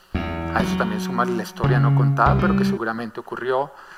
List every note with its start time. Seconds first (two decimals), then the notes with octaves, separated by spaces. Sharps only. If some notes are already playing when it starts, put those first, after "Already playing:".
0.15 E2
0.60 F#3
1.64 C#3
2.26 C2
2.39 G3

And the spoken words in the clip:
A eso también sumarle la historia no contada, pero que seguramente ocurrió